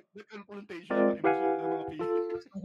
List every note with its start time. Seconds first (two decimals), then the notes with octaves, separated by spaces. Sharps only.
0.90 G#3 C4 F4 A#4 D5
1.24 E4 G4 B4 F5 F#5 G#5
1.99 F4 A4